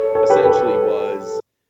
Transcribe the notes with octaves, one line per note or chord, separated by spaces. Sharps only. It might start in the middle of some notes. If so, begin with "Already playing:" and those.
Already playing: A4 C#5
A4 C#5
G4 B4
A4